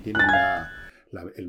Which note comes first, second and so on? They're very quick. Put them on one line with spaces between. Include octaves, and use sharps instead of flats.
F#6 A6 G#5 G#6 F5